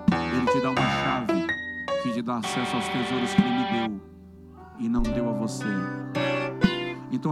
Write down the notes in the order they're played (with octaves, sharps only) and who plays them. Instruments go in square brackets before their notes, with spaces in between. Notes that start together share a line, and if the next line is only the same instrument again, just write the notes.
[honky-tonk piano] E2
B4
C#2
E4
A#6
C#5
[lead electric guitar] G3 F#4
[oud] D4
[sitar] B3
[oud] C3 [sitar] F#3 C#4 D4
[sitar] F4 B4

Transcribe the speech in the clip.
ele te dá uma chave que te dá acesso aos tesouros que ele me deu e não deu a você. Então,